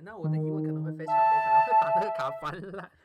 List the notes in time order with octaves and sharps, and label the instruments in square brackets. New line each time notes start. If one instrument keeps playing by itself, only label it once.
[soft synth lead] D#3
[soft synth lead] E5 [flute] A5